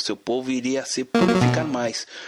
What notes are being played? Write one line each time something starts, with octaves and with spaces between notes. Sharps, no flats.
A#3
F#3
A#3
F#3
B2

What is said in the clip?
seu povo iria se purificar mais,